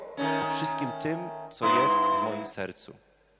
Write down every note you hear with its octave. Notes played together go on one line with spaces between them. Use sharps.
D#3 A3 C#4
G2 B3 E4 C6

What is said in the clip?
o wszystkim tym, co jest w moim sercu.